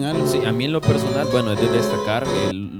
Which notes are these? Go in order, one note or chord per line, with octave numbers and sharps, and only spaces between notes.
D2 C3 D#3
A1 A2 F#3 D#5
D5
C5
C#5
C#2 C#3 F#3 A3 C4
C5
B4
F2 C#3 F#3 B3 D#4 A4
B4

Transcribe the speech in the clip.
ven algo. Sí, a mí en lo personal, bueno, es de destacar el-